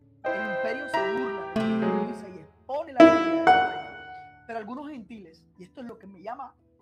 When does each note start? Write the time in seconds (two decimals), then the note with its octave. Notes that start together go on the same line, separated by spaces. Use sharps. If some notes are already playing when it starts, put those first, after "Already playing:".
0.25 E4 C5 D#5 G5
0.93 E4 G4 E5 A#5
1.56 C3 A3 C4
1.82 F#3 G#3 G#4
3.00 E4
3.47 F#5